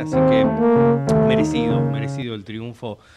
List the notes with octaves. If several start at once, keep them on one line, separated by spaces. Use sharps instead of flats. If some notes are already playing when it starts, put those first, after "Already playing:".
Already playing: D#3
D#2 C4
A3
A#3
C#3
D#2 A3
D#4
A#3
C#3